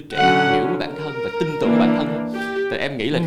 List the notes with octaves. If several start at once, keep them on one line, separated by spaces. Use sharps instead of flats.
D3 F#3 C#4 F#5
A#4
E3 A#3 D4
G4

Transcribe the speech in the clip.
trẻ hiểu về bản thân và tin tưởng vào bản thân không tại em nghĩ là ừ.